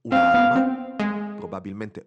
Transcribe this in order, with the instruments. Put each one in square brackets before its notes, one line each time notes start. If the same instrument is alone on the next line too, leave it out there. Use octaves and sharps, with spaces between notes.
[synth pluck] C4 [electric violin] F5
[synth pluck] B3
C4
G#3